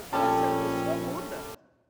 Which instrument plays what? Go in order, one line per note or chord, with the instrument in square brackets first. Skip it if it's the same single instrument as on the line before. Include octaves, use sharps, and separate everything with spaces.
[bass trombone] A#1 [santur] G3 A3 [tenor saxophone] C#4 [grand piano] A5